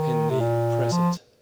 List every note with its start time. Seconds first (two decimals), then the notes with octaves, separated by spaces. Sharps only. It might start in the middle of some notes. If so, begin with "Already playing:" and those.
Already playing: D#3
0.30 C3
0.40 A#2
0.92 F3